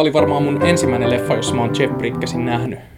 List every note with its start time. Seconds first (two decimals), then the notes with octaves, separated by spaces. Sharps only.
0.18 G2 B4
0.40 D3
0.61 G2 C5
0.83 G2
1.04 G2 D5
1.26 D3
1.47 G2
1.68 D3
1.91 C3
2.12 E2
2.34 E3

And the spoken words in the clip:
oli varmaan mun ensimmäinen leffa, jossa mä oon Jeff Bridgesin nähnyt.